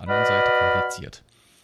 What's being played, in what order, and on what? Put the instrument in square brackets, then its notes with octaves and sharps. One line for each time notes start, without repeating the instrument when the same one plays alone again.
[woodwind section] F#4 B4 D5 D#5 B5 F6